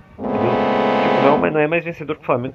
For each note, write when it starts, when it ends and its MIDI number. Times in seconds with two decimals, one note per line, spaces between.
0.21 1.59 46
0.21 1.59 49
0.21 1.59 56
0.21 1.59 57
0.21 1.59 59
0.21 1.59 60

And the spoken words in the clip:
entendeu? Tipo, não, mas não é mais vencedor que o Flamengo.